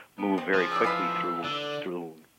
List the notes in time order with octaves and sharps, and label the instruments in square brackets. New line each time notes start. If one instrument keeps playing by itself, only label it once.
[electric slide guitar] B3
[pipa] C4
[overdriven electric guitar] F3 [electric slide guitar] C#4 G#4
[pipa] C4 D5 [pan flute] E6
[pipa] E3 B5 [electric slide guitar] A3 F5
[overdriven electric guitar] D3 [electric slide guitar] D5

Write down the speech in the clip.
move very quickly through through